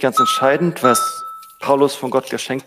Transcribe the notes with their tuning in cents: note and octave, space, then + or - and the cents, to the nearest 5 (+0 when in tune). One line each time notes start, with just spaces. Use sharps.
E6 -40
E6 -5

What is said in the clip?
ganz entscheidend, was Paulus von Gott geschenkt